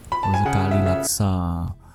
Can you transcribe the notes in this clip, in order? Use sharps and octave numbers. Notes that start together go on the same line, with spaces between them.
B5
A5
G#5
C#3 F#5
E5
C#3 E5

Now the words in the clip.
或者是咖喱拉萨啊，